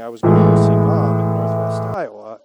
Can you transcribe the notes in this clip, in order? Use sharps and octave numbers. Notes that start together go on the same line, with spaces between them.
A2 E3 G#3